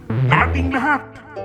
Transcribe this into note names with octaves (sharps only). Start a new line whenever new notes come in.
A2
C3
B2
D#3
E2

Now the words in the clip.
dating lahat.